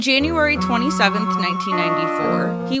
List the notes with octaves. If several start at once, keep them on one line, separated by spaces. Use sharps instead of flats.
E2
F#3 C#6 E6
D4 F4 D#5
F3 A#3